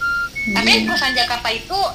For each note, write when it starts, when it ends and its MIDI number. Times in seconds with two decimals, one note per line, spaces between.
0.01 0.25 89
0.36 0.81 97
0.86 1.24 93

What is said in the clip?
Tapi Hmm. perusahaan Jakarta itu